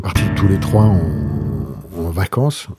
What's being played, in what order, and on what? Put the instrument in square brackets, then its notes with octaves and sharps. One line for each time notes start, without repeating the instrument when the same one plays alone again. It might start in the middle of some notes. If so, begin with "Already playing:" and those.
[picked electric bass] C2 F#2 A2 D3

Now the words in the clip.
partis tous les trois en, vacances